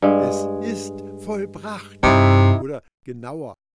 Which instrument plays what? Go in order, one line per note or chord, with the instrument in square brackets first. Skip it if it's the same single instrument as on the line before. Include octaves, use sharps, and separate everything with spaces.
[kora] G2 G#3
[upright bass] G2 [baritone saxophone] C3 [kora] D#4 E4